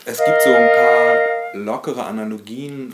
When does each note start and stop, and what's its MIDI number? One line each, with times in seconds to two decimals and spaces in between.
0.19 1.54 70
0.19 1.54 75
0.19 1.54 77